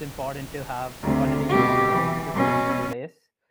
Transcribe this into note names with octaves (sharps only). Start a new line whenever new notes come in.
D2 C3
B2 G4
E3
B2 C#4